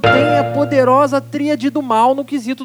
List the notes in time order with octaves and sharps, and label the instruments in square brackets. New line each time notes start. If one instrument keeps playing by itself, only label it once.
[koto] A#2 F5